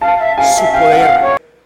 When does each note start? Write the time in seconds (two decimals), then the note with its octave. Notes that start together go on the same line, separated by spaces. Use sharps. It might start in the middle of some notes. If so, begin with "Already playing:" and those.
0.01 F5 A5
0.19 E5
0.37 F5 G#5
0.56 E5
0.74 F5 G5
0.92 F#5
0.99 F5
1.22 C#5